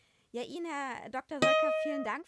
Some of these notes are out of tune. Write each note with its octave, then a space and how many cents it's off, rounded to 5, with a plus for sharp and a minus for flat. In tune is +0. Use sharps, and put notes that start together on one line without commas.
D#5 +15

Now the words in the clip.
Ja, Ihnen, Herr Dr. Seuker, vielen Dank